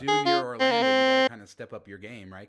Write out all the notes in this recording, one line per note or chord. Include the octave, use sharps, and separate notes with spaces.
G#4
F4
C4
A#3
C4